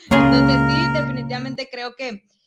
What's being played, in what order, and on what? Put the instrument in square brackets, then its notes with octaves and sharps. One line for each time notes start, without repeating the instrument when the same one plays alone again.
[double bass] C#2 [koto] C#3 F4 G#4 [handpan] A#3 [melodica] A#4